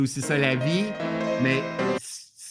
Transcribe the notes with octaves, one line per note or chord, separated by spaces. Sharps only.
D#3 A3 C4 C5
D#5
D#5
E3 A3 C4 E5
C5
D#5
C5
B2 G3 C4 C5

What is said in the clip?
aussi ça la vie mais